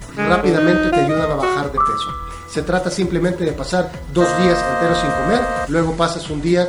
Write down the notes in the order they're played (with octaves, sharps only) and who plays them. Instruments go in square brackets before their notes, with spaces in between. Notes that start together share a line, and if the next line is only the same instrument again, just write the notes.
[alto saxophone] G#3
D3
D#4
F4
D#5
F#4
[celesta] D6 E6
[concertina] A#3 C5 D#5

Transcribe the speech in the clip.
rápidamente te ayudan a bajar de peso. Se trata simplemente de pasar dos días enteros sin comer, luego pasas un día